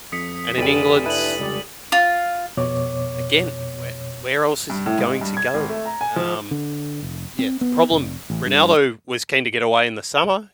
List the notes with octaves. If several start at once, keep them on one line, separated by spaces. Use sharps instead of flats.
F2 D#6 B6 C#7
F1 G4 A6 D#7 F#7
D4 E4 B4 D#7 E7 F#7
C#2 G3 D5
F4
F2 B2 C#5 D6
G2
A2
G#2
G2
G#6
G#1
A3
A#5
G#5
F3
D3
F1
C4
B3
F1
A1
G2